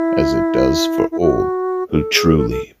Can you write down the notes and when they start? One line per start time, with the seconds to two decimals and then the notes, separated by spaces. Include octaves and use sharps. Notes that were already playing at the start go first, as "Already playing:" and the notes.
Already playing: E4
1.11 E4
1.21 F#4
1.91 A4
2.14 G#4
2.37 A4
2.50 A4